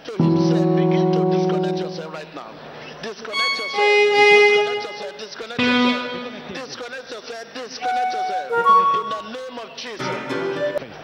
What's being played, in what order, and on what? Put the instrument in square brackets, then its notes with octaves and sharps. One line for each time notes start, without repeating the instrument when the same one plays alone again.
[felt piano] E3 [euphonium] F#3
[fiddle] C#6
G#4
G#4
[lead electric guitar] B3
[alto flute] F#5
A#4
C#6
[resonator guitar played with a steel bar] C3 D#3 F#3 G3 A4
A3 D#4
C#4 F4 G4 B4
D5